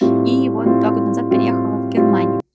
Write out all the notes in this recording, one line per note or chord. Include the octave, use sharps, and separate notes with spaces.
A2 G3 C4 F4
A2 G3 C4 F4
A2 G3 C4 F4
A2 G3 C4 F4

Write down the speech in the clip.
и вот два года назад переехала в Германию.